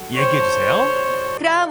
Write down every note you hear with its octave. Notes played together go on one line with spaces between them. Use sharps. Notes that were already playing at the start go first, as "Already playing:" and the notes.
C5 C#5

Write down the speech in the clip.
얘기해주세요. 그럼